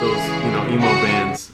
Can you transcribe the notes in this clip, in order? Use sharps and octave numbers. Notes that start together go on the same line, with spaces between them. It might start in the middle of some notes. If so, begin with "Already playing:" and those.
Already playing: C#3 E3 G#3 G#4
F#4